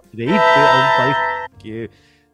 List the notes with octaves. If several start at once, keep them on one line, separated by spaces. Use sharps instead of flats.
B4 E5 A5 A#5 G6